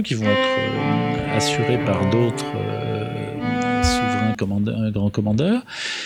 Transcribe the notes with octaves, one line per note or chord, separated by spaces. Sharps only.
C4
D3
D3
C3
D3
B3